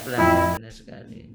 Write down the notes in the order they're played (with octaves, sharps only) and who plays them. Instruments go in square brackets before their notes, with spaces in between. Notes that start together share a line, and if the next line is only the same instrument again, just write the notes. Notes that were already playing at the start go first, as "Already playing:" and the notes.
[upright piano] F2 [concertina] E4